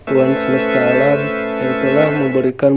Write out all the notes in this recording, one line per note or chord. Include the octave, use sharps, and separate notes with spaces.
A3 C#4 A4 B4 C5 E5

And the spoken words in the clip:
Tuhan semesta alam Yang telah memberikan